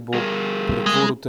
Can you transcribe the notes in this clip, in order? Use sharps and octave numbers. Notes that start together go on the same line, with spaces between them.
G3 G#4 A#4
G#3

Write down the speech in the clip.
bo pretvoriti